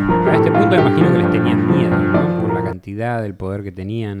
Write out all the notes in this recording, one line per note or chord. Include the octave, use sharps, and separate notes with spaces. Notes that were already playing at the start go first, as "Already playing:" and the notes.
Already playing: G2
F3 A#4
G4
A2 A4
A2 F4
G2 G4
F3
G2
G2
F3
G2
F3 D5
A2
A#4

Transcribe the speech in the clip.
Pero a este punto me imagino que les tenían miedo, ¿no? Por la cantidad del poder que tenían.